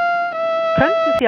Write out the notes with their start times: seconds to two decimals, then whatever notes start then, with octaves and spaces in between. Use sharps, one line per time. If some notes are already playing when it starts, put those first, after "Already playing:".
Already playing: F5
0.37 E5